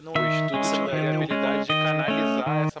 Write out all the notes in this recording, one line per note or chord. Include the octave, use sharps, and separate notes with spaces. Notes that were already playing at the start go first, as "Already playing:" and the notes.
D#3 E5
G#3 C#4
D#3
G#3 C#4
D#3 D#5
A3 C#4
D#3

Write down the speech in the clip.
não, O estudo você te não ia daria a habilidade de canalizar essa